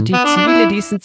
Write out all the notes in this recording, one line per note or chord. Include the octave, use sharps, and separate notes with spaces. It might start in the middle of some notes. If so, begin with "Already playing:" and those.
B3
D4
D4
E4